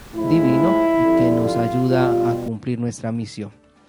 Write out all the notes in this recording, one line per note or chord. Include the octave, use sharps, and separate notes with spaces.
A2 F3 G#3 E4
F2 D3 G3
F4
B2 G3 F4